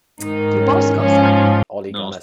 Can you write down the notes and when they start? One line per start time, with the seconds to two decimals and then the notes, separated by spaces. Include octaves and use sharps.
0.20 G#2 D#3 D#4
0.60 C#4
0.99 G#2 F3 C#4